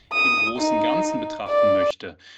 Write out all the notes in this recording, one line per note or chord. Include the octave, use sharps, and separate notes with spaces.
D#6
D#4
D5